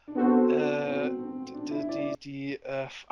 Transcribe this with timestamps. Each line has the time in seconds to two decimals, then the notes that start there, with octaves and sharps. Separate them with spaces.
0.08 D4
0.15 B3 C4 F#4 A4 C5
0.85 C4
1.19 C4
1.54 D4
1.71 E4
1.89 D5